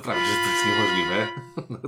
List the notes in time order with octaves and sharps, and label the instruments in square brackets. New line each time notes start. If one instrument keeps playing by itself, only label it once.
[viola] F4 B5